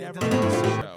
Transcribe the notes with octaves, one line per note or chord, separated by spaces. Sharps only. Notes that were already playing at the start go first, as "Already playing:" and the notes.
Already playing: G3
B2 A3
A2 C4
G2 E4
A2 F4
A2 G4